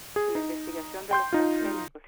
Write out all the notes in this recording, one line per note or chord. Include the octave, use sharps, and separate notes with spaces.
G#4
D#4
G5 C6 G6
D#4 F4